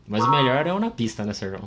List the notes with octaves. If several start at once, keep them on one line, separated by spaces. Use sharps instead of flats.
B4 A#5 C#6 D#6 E6